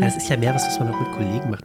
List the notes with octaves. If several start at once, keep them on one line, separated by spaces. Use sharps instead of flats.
A2 G5
A2
F#3 G5
F#5
G5
A2
F#3 B5
F#3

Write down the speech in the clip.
Das ist ja mehr was, was man auch mit Kollegen macht.